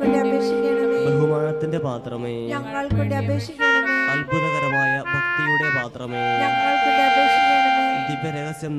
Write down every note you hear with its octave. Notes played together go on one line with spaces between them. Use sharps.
G#3 C4 A#4
G#2
A#4
F#4
C5
G#5
F4
A#5
F#4
F5 G5